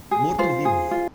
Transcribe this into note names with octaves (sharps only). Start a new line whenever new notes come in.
G#4
F4 C5
G#4
F4